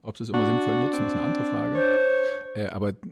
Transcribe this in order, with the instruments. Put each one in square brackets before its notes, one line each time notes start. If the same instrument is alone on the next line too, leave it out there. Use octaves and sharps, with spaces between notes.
[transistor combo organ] D4 [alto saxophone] F#4
[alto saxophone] C4
[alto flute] C5 [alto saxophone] C#5